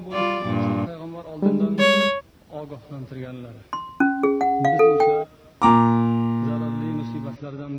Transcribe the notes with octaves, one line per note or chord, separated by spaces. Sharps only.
G3 F4 D5
G2 A#2
G3 G#3
C#5
C6
C#4
G#4
F#5
F5
A4
G5
A#2 A#5 D6